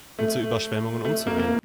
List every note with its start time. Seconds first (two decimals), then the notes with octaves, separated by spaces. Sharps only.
0.19 A3
1.05 A3
1.27 A#3
1.39 A#3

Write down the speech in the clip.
mit so Überschwemmungen umzugehen.